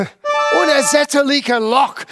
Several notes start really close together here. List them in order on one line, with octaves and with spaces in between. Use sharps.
D5 D6 A5 E6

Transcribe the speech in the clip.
unersättlicher Loch,